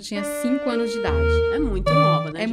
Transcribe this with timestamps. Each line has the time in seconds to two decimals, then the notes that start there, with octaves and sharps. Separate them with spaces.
0.16 D4
0.72 A#4
1.07 D#2
1.58 F#1
1.87 D#3 D5